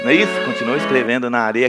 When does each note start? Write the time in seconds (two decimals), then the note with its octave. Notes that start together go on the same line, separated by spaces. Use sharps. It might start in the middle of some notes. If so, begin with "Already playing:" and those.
Already playing: C#5
0.14 F#3 A3 C#4
0.73 E3 G#3 C#4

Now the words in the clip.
Não é isso? Continuou escrevendo na areia.